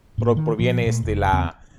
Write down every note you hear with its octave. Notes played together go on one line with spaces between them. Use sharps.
A2 A#3
D#3
A#2 F3
A#2 A3
F1
E2 C#3 B3 C4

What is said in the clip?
Pro- proviene este, la,